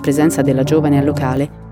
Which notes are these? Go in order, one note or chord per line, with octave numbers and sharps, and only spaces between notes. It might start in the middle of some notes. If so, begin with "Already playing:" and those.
Already playing: C#4
G3
D3
F#2
D3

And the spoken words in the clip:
presenza della giovane al locale,